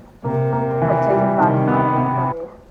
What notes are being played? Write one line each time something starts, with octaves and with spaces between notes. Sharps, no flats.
C3 A#3
A#3
E3
G3
C3 D#3
B3
B3